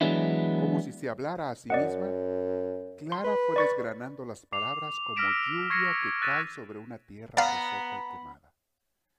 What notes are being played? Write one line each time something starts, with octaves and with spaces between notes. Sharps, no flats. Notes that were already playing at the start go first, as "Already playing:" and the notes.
E3 F#3 G#3 B3 D4 E4
F#2 D5 D#5 F#5
C6
B4
D5 C#6 A6
D6 C7 F7
E6 F6 A#6 B6 D7 E7
C#6 G#6 A#6 C7 C#7
E6 F#6 A6 B6 D#7 E7
B3 D5 F5 A#5